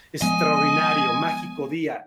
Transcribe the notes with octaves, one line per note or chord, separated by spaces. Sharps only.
F3 G#3 B3 D#5 G#5